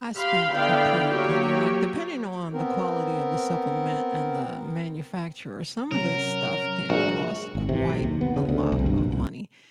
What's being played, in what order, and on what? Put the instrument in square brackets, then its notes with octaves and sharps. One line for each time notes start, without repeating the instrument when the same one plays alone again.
[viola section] G4 F5 B5 C6
D3 B3 E4 D5 F5 G5
F#3 A#3 G4 C#5
[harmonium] B3 C4 A#4
[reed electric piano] C3 C#4 [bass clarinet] F#3 [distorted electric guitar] A#4
[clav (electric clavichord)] A#1 [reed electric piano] F#3 G#3 G#4 [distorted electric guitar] F#4
[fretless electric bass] G#1
C3
B1
D#2
B3
C#3
D2
C2
G2
A#1
C2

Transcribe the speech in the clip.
I spent a pretty penny. Like, depending on the quality of the supplement and the manufacturer, some of this stuff can cost quite a lot of money,